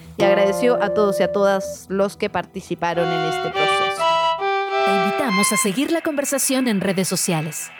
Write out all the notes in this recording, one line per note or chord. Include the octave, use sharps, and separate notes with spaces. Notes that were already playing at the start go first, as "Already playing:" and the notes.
F3 D5
F#4 F5
G4 D5
E5 B5
G4
G4 E5
C6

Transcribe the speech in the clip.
y agradeció a todos y a todas los que participaron en este proceso. Te invitamos a seguir la conversación en redes sociales.